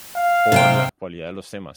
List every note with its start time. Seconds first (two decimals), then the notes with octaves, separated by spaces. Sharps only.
0.16 F5
0.52 C3 C5 G5